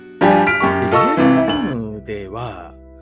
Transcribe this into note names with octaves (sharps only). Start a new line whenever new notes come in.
G2 F3 G3 G4 G#5
F6 B6 D7
F#2 G4 C#6
F4 A4 D#5 C#6 E6
G#1 C3 E3
D2 F#7